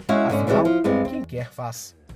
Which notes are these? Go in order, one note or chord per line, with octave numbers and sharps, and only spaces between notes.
G#3 C#4 E4 F#4 F5 F#5
G#2 D3 C#4
C3 E3 G3 G#3 F#4
F3
G2 G#3 B3 C4
C4